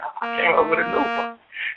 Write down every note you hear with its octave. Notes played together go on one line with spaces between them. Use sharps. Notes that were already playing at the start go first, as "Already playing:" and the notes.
A#3
A3
A#3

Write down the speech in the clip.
I came up with a new one.